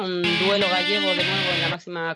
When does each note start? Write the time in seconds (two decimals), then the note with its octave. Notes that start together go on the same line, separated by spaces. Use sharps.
0.24 G#3 D5
0.61 D4
1.20 C#3 D#4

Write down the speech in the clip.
un duelo gallego de nuevo en la máxima